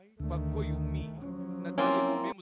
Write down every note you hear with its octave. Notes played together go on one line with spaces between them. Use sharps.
D2 D3 D#3 A3
F3 F#3 C#4
A#3 C4 C#4 E4 F4